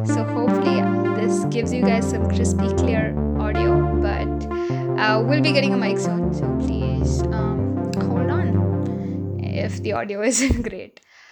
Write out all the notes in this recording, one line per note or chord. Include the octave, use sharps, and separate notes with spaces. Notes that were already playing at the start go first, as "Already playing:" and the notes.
Already playing: A2
D4
D4
G3
F4
F4
F4
G3
D3
F2
G3
F2
F2
F2
G3
F2
D2
D2
D3
F4
D3
D2
F4
D2
F4
C3
C3
C3
C3
G3
G3
G3
F3
D2
C3
D2
C3
D2
F3
C3
G2
F3
G2
F3
G2
G2
F3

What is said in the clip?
So hopefully this gives you guys some crispy, clear audio, but uh, we'll be getting a mic soon. So please um, hold on if the audio isn't great.